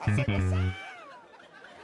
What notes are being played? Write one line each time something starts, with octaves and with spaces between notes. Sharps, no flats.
G#2
C3
G2
F#2